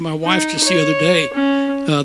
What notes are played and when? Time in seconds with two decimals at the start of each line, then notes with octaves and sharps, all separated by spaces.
0.24 D#4
0.64 C#5
1.33 C#4